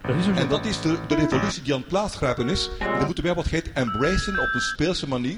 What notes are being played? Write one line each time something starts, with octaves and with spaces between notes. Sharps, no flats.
A1
E4
A1
F#4 A#4
A#2 G3 G#3 C4 F#4 C#5
E6
G#6
G6